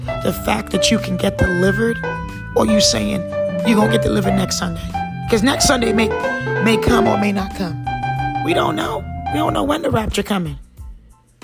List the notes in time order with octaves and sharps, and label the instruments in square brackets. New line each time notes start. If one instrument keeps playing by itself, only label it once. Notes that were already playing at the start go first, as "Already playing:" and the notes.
Already playing: [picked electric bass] B2
[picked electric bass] A1 [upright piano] E5
[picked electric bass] G2
D2
D3
[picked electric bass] B1 [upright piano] D5
[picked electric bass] B2
B1
A2
[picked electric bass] C4 [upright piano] C5
[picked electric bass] C3
C4
E3
[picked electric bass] A1 [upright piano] B4
[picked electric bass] G2
A1
G2
[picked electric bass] B1 [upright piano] D5
[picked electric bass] A2
G2
D3
[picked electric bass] G2 [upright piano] D5
[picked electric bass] F3 [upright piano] D5
[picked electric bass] B3 [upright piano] B4
[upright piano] A4
[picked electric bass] C3 [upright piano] C5
[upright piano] D5
[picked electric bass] D2
C3
[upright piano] F5
[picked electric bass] B3 [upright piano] E5
[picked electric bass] F2
G1
F2
[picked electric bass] F2 [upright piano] G5
[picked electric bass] C3
A1
A2
[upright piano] E5
[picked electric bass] A1 [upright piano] F5
[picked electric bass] G2
[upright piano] G4
[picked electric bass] E2
[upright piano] A4
[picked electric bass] D3 [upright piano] B4
[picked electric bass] B3 [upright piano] C5
[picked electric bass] C3
[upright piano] A4
[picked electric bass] B3 [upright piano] B4
[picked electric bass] E3 [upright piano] A4
[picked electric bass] C4 [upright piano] G4
[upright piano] F4
[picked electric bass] A2 [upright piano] E5
[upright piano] G5
[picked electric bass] A3
D2
D4
B2
[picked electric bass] B3 [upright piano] G5
[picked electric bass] C3 [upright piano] G5
[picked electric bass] D4 [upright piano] G5
[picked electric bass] B2 [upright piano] G5
[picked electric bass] D2 [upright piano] F5
[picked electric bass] D3
F1
E2
C4
[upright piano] G5
[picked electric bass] B2
[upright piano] F5